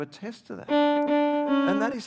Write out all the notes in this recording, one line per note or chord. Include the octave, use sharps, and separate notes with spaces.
D4
D4
C#4